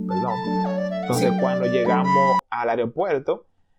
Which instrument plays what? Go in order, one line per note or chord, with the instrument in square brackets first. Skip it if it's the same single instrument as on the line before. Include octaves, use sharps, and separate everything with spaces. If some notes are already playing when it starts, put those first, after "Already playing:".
Already playing: [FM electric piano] F#3 A3 D4 A4
[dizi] A5
B5
A5
[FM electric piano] F#3 A3 D4 A4
[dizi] C#5
D5
E5
F#5
[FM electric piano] F#3 A3 D4 A4 [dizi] G5
[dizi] D5
D5
[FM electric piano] F#3 A3 D4 A4 [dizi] B5
[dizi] B5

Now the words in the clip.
perdón. Entonces, cuando llegamos al aeropuerto,